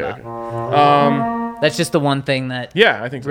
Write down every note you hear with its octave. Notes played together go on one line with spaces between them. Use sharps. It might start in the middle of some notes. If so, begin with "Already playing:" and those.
A#2
A#2
C3
E3
A#3
A#3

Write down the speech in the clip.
about. Okay. Um. That's just the one thing that Yeah, I think so.